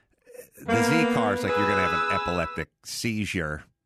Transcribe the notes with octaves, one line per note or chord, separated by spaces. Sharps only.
A#3 B3
G#4 B4 E6